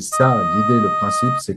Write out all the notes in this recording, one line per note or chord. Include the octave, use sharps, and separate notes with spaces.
D#5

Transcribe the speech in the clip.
ça, l'idée, le principe, c'est